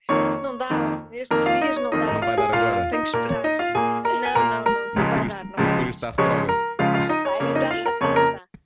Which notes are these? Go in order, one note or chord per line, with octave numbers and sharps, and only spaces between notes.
F2 D#3 A#3 C#5 C#6
F2 D#3 A#3
F2 D#3 A#3 A#4 A#5
F4 F5
D#4 D#5
C#5
F2 D#3 A#3 D#4 D#5
D#4 D#5
F4 F5
G#4 G#5
A#2 A#3 F4 F5
F4 F5
D#4 D#5
A#2 A#3 A#4
C#5
D#4 D#5
F4 F5
A#2 A#3 G#4 G#5
A#4 A#5
G#5
A#2 A#3 A#4 A#5
A#4 A#5
C#2 C#3 F3 G#3
C#2 C#3 F3 G#3
C#2 C#3 F3 G#3 C#5 C#6
A#4 A#5
C#2 C#3 F3 G#3 F4 F5
F4 F5
D#4 D#5
C#5
F2 C#3 A#3 C#5
D#4 D#5
F4 F5
A#4 A#5
F2 C#3 A#3 C#5 C#6
A#4 A#5